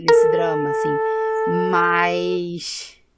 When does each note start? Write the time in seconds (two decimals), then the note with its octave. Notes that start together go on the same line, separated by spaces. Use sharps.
0.08 A4 A#4